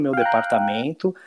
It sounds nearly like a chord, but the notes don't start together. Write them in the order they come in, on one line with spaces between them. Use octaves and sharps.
F5 G5 F#6 A#5